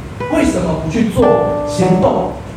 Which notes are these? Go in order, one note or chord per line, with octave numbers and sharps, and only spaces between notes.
B4
D4
F#3